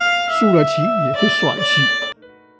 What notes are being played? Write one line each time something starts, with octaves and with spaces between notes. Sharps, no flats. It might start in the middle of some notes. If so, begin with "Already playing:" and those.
Already playing: F5
E5
D5
D5